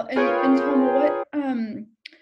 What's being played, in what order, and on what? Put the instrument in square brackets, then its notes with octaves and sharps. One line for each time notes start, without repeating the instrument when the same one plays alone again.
[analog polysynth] F4 G#4 A#4 B4 C#5 G5